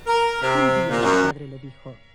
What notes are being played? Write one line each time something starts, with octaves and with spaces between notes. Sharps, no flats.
A#4
C3
A#2
F#2